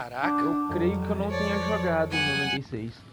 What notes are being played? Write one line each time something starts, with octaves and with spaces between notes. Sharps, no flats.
D4 F#5 D6 G6
F2 F#3 G3
F3 C#5 D5
F#3 G3 B3 F#5 G#5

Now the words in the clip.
Caraca. Eu creio que eu não tenha jogado o 96.